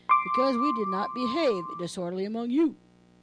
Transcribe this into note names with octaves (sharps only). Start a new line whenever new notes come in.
C6 D6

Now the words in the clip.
because we did not behave disorderly among you,